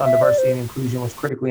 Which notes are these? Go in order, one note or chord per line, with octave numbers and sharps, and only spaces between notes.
E5
D5
C5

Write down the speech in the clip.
on diversity and inclusion was critically